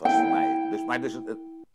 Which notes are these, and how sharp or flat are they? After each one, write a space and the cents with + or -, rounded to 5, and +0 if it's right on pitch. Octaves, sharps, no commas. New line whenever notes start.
E4 -15 G5 +0